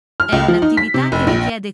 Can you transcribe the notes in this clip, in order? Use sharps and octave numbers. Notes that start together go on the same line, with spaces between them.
F6
C#2
F3
D#4
B6
C3
F1
A#1